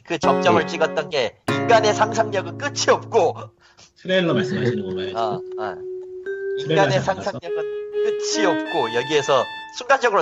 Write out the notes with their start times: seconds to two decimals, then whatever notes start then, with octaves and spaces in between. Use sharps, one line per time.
0.23 F#3 C#4 G#4
1.48 A2 C#3 F4
4.29 F#4
6.26 G4
7.45 G#4
7.93 G#4
8.33 D#4
8.67 A5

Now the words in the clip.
그 정점을 예. 찍었던 게 인간의 상상력은 끝이 없고, 트레일러 말씀하시는 건가요? 어, 어. 인간의? 상상력은 끝이 없고 여기에서 순간적으로